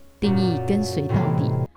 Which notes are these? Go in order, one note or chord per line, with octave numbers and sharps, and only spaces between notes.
F#2 A#2
A2 C3 E3 G#3 A#3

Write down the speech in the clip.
定义跟随到底。